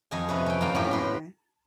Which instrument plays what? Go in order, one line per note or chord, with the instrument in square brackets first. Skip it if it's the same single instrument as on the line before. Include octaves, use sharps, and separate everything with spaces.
[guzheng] F2 D#5 G#5
C3 C#4 B4
C#4 G5
F#2 A#3 F5 G5
A2 C#4 G4
B4 C6